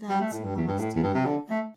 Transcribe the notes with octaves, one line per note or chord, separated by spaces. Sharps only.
G3
A3
A2
G2
E2
G2
A2
E2
G2
C3
D3
A3